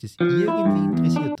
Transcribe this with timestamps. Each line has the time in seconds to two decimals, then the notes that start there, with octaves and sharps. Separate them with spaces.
0.21 F3
0.48 E4
0.65 G2
0.93 E2
1.16 D4